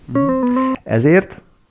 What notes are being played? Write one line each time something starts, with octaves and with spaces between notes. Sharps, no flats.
C#4
C4
B3
C4